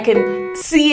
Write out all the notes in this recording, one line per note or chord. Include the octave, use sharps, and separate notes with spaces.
F#4 B4